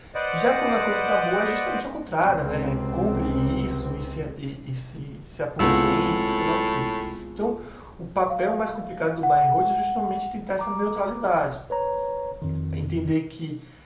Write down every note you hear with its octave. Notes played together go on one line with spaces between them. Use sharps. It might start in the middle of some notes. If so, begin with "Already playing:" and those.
B4 C5 D5 D#5 F#5
C#2 C3 C4
C2 A2 G#3 B3 C4 F4 E6
F5
F#5
A#5 D6
B4 C#5 A#5
F2 D#3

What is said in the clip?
Já quando a coisa está boa é justamente ao contrário, né? Compre isso e se, e, e se, se aposente, sei lá o quê. Então, o papel mais complicado do buy and hold é justamente tentar essa neutralidade. Entender que